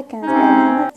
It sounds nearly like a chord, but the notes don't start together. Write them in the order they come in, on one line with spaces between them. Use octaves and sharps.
D#4 C#4 C3 C4